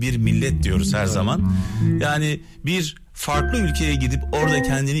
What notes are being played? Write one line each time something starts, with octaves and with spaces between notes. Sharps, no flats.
A1
E3
D#2
C#2
G3
C#3
G#3
F#2
A2
E3
C#2 F4 G6
C4 B4 A#6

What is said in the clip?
bir millet diyoruz her evet. zaman. Yani bir farklı ülkeye gidip orada kendini